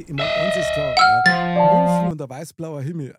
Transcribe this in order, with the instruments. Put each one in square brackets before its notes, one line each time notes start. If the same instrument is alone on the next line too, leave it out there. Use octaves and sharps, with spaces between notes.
[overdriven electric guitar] D#5 E5
[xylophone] F#5 E6 F6
[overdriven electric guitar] F3 [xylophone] A6
[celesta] D5 A5